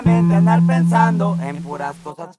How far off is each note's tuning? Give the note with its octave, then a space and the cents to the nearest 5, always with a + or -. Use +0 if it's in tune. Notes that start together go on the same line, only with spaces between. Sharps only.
F3 -45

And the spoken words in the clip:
mente andar pensando en puras cosas